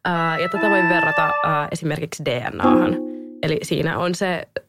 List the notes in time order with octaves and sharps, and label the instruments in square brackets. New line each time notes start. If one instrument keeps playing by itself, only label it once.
[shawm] E5
[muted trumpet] E4 [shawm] A5
[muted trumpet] D5
[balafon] B3 D#4 F4 C5 G#5 C#6